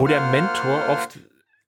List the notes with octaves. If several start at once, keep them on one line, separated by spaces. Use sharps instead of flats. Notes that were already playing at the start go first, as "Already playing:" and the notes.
A#3 F4 C5 F#5 F6